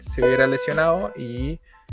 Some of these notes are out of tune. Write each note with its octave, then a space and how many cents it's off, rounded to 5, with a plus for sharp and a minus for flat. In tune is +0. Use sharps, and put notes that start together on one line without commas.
B4 +10